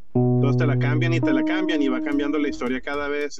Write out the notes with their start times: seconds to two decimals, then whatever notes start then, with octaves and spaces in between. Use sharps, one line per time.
0.15 B2
1.23 D#4